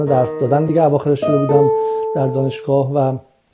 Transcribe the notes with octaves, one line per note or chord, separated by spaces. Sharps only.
D#3
D#5
A4